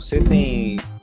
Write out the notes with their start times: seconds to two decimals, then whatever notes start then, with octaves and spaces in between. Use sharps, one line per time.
0.15 F4
0.20 A#3
0.26 C4
0.31 G3